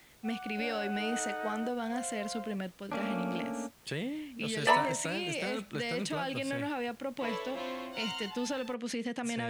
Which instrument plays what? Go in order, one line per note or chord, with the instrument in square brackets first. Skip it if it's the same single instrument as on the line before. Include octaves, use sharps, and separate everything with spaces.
[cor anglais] F#5 [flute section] D6
[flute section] D4 C#5 D#5
D#4 A4
C5 F5 C6
[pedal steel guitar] A3 A#3 C#4 D4
[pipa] D5 E5 A#5 B5
[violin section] D4 E4 A4 B4 C#5
C4 D4 E4 F4 C5 C#5
F#5 A#5 C6 F6 F#6
A5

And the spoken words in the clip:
Me escribió y me dice, ¿cuándo van a hacer su primer podcast en inglés? Sí, Y o yo sea, le dije, está- sí, está- es- está de hecho plato, alguien no nos había propuesto, este, tú se lo propusiste también a.